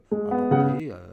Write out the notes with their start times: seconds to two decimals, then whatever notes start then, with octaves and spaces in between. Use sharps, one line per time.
0.11 G#3
0.31 B3
0.51 C#3 F#5